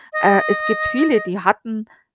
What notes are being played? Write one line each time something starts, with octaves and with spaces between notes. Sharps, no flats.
D#5